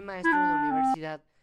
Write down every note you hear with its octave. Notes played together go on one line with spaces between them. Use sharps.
E4
D4
C4